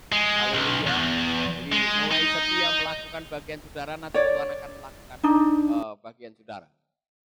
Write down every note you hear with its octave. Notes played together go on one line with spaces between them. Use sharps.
G#3
B1
E2
G#3
D#4
C#5 D5
D4 D#4